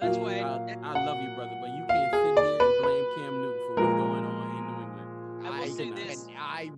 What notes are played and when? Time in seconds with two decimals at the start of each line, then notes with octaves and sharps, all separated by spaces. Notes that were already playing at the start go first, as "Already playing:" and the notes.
0.01 A#2 F#3 A#3 F5
0.95 F#5
1.89 F5
2.13 G#4
2.37 D5
2.60 B4
2.83 B4
3.77 A#2 F3 G#3 A#4